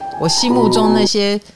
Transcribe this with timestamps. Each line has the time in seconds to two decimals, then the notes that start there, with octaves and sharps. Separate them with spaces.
0.00 G5
0.13 G#5
0.25 A5
0.38 A#5
0.50 B2 B5
0.67 A#5
0.75 A5
0.82 B2 G#5